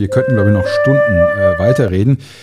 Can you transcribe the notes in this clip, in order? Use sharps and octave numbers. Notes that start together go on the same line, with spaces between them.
C5
D5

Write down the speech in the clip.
Wir könnten, glaube ich, noch Stunden äh, weiterreden.